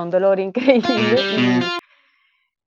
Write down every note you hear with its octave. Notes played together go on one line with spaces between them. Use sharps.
F4
A#2
G3
B2
F4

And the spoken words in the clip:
un dolor increíble y